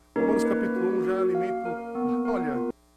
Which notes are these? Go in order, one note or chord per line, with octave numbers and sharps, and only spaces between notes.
A#3 C#4 D#4
B4
F#4
F#4
F5
A#4
B3
A#4
F4